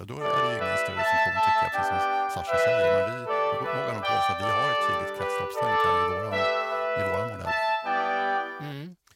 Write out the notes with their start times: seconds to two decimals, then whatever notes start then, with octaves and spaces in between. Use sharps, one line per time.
0.20 A3 E4 G4 A4 D5
0.58 B4 E5
0.97 E5 A5
1.34 E5 A5
1.73 B3 D4 G4 D5 G5
2.49 B4 E5
3.26 A3 G4 A4 D5
3.65 B4 E5
4.03 D5 G5
4.40 A4 D5
4.78 G3 D4 G4
5.17 G4 B4
5.56 A4 D5
6.31 A3 G4 B4 E5
6.70 B4 E5
7.47 E5 A5
7.84 G3 B3 E4 G4 D5 G5